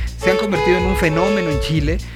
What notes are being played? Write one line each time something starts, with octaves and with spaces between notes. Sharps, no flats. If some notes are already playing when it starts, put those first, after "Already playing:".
A4 C#5
G#4 B4
A4 C#5